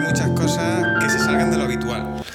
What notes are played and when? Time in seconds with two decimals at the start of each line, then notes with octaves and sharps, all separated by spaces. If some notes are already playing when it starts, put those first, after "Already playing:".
Already playing: D3 D4 G6
0.09 F1
0.25 F3
0.43 D4
0.60 A2
0.77 F4
0.83 G6
0.95 A3 F6
1.08 A6
1.12 D2
1.20 F6
1.30 D2 F5
1.46 F4